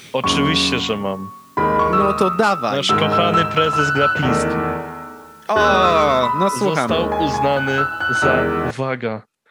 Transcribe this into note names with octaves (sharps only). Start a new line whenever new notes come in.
D#2 C#3 F#3 C#6
D#2 D#3 G#3 B5
C#6
E6
D#6
G#2 D#3 G#3 E6
E6
E6
E6
E6
F#6
F#6
E6
E2 D#3 A3
D#2 D#3 G#3 F#6
E6
D#6
E6
B5
D#2 D#3 G#3
G#5
G#5
F#6
F#6
E6
F#6
F#6
E2 D#3 G#3 E6